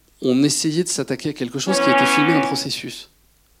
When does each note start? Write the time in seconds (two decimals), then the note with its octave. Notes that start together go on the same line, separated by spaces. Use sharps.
1.68 E3 B3 C#4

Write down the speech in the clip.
on essayait de s'attaquer à quelque chose qui était filmer un processus.